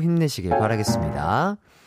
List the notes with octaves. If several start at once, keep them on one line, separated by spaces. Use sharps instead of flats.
A4 C#5 F5 G5 G#5
G#1 A#2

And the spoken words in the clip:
힘내시길 바라겠습니다.